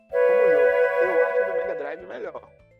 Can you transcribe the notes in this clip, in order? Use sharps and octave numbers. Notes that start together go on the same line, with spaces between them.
B4 C#5 E5 F#5